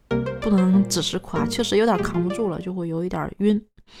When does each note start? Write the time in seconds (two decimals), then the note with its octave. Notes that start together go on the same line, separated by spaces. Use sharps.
0.11 C2 C3 G3 A#3 A#4
0.26 C5
0.42 D5
0.58 C5
0.73 A#2 G3 A#3
1.36 G#2 G3 A#3 A#4
1.95 G#4
1.98 C2 A#2 F3 G#3 G4
2.14 F4
2.30 D5